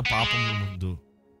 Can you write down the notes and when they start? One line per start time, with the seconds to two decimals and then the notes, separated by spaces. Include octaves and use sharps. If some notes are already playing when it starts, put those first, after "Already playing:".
0.06 B3
0.12 D5
0.19 G#3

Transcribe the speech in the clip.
పాపముల ముందు